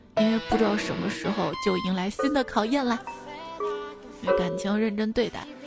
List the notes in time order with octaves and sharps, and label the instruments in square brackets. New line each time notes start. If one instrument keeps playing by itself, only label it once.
[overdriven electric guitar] E3 B4 [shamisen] E5
[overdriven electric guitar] F#2 B2 [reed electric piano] D#4 E4 A#4 [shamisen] F#5
[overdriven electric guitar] E2 C#4
C6
[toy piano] A4 C5
A#5
G#4
F#4 G#4 A#4 C5 C#5 B5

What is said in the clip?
因为不知道什么时候就迎来新的考验了。因为感情认真对待，